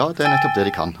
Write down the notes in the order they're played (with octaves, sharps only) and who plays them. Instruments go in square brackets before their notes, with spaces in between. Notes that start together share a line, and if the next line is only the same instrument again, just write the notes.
[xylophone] G5 G#5 E6 A6 G7